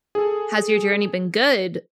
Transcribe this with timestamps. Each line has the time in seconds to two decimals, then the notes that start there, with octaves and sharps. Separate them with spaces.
0.15 G#4 A4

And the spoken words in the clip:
has your journey been good?